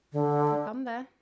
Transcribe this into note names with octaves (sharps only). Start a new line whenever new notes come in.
D3